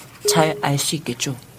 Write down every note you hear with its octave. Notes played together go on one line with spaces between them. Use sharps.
G#4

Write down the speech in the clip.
잘 알 수 있겠죠.